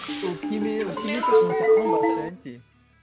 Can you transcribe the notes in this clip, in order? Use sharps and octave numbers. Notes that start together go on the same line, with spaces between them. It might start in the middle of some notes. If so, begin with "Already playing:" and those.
Already playing: D6
D4
G4
D4
D4
G4
C5 C6
C5
B5
A4
C5 G5
A4 F5
G5
E4 A5
E4 F5